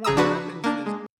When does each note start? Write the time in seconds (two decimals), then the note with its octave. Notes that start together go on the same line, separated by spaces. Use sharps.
0.04 G#1 C#3 G#4 A#5 D#6 E6
0.16 F3 D4 F#4 B4
0.64 A#3 D4
0.86 G#3